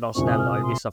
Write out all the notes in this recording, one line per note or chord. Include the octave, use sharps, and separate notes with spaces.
C2 A#2 G#3 C4 C#6
D#6
F6
D#6
C6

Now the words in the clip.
de snälla och i vissa